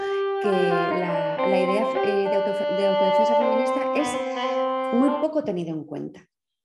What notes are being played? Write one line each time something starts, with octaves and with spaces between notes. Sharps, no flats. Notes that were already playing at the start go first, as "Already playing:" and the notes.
Already playing: G4
F4
G4
F4
D#4
D4
C4
C4
C4
G4
D4
C4
B3
C4
B3
C4
D4